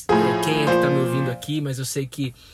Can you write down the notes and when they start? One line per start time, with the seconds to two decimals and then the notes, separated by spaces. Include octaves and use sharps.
0.09 A2 F3 G#4
0.67 A#2 F3 C5